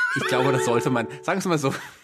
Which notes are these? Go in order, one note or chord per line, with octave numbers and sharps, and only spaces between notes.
F#4 A4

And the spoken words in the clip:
ich glaube, das sollte man, sagen wir es mal so,